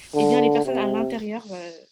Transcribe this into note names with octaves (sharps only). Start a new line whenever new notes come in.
D3
C3